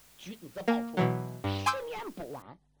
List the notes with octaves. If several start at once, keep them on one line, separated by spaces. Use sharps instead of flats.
A#3
B2 E3 F#3
G2
G#5 C6 D6 E6 G6